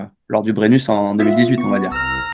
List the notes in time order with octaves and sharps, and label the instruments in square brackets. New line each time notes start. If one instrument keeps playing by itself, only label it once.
[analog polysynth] B3 F4 E5
[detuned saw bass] B3 [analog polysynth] C#6
[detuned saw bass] C2 [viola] A#5 [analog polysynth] E6 F6